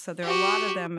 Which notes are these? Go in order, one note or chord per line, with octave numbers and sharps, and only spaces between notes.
F#4 G4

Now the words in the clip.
So there are a lot of them.